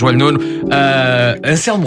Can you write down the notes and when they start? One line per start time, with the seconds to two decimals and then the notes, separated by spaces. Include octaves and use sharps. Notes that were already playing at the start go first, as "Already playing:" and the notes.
Already playing: D3 E3 A3 E4 G4
0.62 F#3 C#4 G4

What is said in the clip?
Joelho Nuno, ah, Anselmo